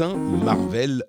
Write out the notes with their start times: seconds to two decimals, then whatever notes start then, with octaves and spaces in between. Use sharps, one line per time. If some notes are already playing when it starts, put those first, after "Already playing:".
0.14 D#3 C4 D#4
0.33 F3
0.41 A3 A#3 C#4
0.51 F#3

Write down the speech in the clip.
un Marvel